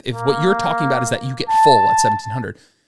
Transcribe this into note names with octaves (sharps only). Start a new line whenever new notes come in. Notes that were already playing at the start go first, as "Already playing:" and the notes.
A#3
A5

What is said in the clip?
if, if what you're talking about is that you get full at 1700,